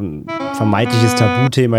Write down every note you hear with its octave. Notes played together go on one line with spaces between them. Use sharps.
E4
C#4
B3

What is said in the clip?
ein vermeintliches Tabuthema